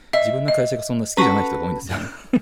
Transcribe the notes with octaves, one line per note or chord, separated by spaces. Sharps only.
D#5 E5
D#5
C#4 F#4 A4 B4 C#6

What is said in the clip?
自分の会社がそんな好きじゃない人が多いんですよ。ね